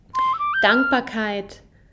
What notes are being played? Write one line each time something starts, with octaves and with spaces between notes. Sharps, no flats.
C6
E6
D6
G6
F6